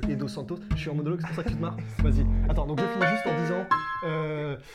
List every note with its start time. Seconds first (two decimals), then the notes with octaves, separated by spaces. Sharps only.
0.03 G#3
0.71 D#3 E3
1.48 A2
1.99 F1 A3
2.78 A#3
3.01 C#5 F5 F#6 A6 C#7
3.27 A#3
3.71 C6 E6 G#6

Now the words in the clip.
et Dos Santos. Je suis en monologue, c'est pour ça que tu te marres Vas-y. Attends, donc je finis juste en disant euh,